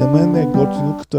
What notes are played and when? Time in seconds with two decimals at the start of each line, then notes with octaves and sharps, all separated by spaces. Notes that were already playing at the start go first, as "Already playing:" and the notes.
Already playing: D4
0.13 D3
0.34 B3
0.54 G3
0.75 D4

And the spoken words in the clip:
на мен ми е готино, като